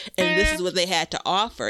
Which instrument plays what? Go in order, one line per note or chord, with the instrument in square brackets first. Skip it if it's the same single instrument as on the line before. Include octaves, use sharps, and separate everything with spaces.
[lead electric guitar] D#4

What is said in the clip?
and this is what they had to offer.